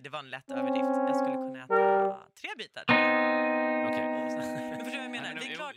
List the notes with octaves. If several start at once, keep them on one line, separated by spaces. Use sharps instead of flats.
C4 C#4
G3 A#4
B3 C4 D#4